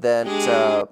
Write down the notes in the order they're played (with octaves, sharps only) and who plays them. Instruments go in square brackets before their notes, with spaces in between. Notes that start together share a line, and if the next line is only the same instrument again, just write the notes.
[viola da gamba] G#3 D4 G#4 [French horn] G4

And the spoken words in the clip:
that uh,